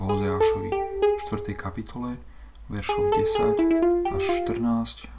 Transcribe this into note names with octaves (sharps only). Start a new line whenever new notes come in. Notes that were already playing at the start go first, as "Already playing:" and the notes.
G#4
A4
G4
G#4
G#4
A4
G#4
E4
E4
F4
G4
F4